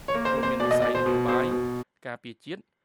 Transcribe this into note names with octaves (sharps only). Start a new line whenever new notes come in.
C#5
A#3
C5
A#3
C5
B2 D5
D#5
B2 D5
C5
B2
B2 C5
B2